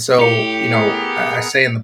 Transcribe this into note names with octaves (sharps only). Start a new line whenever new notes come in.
A2 G4 C#7 F7
B3 G#4 A#4